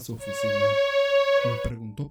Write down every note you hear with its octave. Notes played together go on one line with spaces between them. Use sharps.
C#5
B4